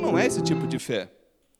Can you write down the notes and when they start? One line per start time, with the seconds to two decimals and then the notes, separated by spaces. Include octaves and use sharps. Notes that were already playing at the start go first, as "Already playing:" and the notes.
Already playing: F3 G#3
0.11 C3
0.37 E3